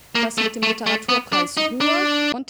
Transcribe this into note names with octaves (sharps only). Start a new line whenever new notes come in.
A#3
A3
A3
A3
B3
D4
D#4
D4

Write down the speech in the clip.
das mit dem Literaturpreis Ruhr und